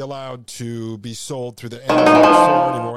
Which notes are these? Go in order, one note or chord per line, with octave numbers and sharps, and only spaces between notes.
D#3
F#3
D#4
E3
F3